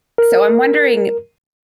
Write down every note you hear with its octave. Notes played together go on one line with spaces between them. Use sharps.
A#4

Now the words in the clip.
so i'm wondering